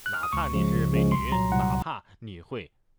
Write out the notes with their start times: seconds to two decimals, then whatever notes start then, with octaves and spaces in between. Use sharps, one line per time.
0.06 F#6
0.14 F6
0.23 D#6
0.33 C#2 C#6
0.53 C#3 F3 G#3
0.73 C#2
0.93 C#3 F3 G#3
1.12 C2 C6
1.32 A#2 F#3 A#5
1.52 C2 F#5